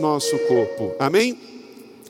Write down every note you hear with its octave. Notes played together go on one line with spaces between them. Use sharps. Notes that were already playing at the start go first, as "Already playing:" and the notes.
Already playing: C#5
A#4
C#5